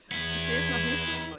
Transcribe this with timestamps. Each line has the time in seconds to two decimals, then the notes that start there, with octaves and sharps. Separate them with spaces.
0.11 E2 B3 E4 G#6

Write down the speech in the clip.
Ich sehe es noch nicht so.